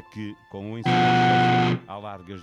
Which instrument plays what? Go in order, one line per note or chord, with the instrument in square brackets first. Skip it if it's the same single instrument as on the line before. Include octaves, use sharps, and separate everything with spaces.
[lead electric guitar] B2 F3 [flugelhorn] F#5